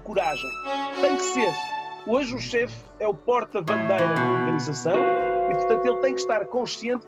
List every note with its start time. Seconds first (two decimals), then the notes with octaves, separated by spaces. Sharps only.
0.20 E6
0.64 C#4
0.94 F#4
1.37 A5
3.67 A2
3.98 E3
4.16 B2
4.94 F#4 B4 C5 F5